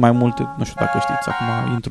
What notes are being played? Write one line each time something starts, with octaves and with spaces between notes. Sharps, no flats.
C#4
C#5 F5 G#5
F#5 G5 A#5 C6 C#6 F6